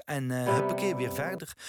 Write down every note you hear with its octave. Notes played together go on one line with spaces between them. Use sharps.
C3 G3 B3 G4